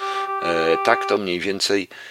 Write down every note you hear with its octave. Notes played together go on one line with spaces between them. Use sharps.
G4
G4
G4
G4
G4
G4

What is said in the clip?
E, tak to mniej więcej,